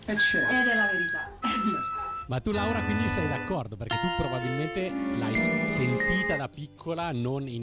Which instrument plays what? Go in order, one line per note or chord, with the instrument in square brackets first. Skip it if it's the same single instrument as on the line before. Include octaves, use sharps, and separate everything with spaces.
[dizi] G#6
E6
[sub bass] F2 [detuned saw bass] G#2 [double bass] B3 D4 [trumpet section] B4 A5
[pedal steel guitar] F4 A#5
[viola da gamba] A4
[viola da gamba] G3 A3 D4 [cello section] C#4
[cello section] E3 F3 A#3 [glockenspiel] C7
[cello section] G#4 C5
[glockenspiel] A#6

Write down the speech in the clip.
E certo. Ed è la verità. Certo. Ma tu Laura quindi sei d'accordo perché tu probabilmente l'hai sentita da piccola non in